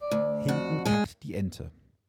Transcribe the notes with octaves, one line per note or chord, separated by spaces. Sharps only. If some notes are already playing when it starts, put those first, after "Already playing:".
Already playing: D5
D2
F2 F#4
G#3 G#4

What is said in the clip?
hinten kackt die Ente.